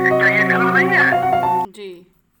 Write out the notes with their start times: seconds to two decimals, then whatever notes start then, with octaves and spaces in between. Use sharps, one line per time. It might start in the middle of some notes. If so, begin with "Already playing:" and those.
Already playing: C3 F#3 C4 F#4
0.11 D#5
1.12 F5
1.22 F#5
1.33 F5
1.43 A5